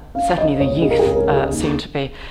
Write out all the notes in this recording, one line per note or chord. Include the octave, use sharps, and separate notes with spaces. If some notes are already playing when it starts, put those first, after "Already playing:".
C#4 F5
C#4 D#5
C#2 C#5
C#4 G#4
A#4
G#4
C#2
A#4
C#3
G#4
D#2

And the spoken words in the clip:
certainly the youth uh, seem to be